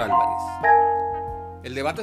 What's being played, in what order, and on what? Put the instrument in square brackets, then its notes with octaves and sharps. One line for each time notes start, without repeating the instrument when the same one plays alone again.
[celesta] F5 F#5 A#5 C6
A#4 E5 G#5 A5 G#6 A#6